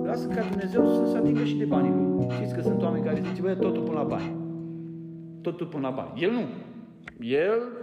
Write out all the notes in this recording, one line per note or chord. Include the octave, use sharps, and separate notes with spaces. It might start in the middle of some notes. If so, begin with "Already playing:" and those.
Already playing: E3 B3 F#4
F#3
A#3 D4 F#4
D3
F#3 C#4 F#4
B2
G3 A#3
F#3
A#3 E4
E3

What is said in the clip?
lasă ca Dumnezeu să se atingă și de banii lui. Știți că sunt oameni care zice, băi, totul până la bani. Totul până la bani. El nu. El